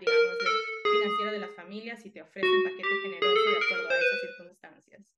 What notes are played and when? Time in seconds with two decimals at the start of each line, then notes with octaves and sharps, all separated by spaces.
0.07 A#4
0.40 A#4
0.46 A4
0.85 G#4
2.43 F#4
2.83 G4
3.22 G#4
3.36 A4
3.47 G#4
3.61 A#4
3.90 C5
4.01 B4